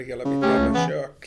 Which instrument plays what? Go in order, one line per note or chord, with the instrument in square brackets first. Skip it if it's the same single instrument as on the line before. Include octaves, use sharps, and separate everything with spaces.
[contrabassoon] C#3
[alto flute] A3 [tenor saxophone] C#4 [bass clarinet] G4
[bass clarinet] C#2
[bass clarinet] E3 [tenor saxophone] B3